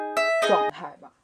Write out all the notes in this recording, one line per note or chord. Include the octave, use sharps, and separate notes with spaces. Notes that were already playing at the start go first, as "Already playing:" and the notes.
Already playing: D#4 G#4
E5
D#4 G#4 D#5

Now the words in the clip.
状态吧。